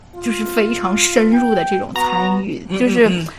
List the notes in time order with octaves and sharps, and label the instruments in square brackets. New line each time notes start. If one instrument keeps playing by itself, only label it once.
[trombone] F4
[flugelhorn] G5
[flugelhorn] B3 [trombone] F#4 [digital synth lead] A#5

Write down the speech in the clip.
就是非常深入的这种参与，就是